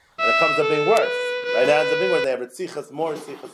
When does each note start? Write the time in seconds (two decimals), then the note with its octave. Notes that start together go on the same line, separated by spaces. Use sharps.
0.20 E5
0.62 A4
1.04 B4
1.46 B4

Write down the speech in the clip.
and it comes up being worse. Right now, ends up being. They have ritzichas, more ritzichas.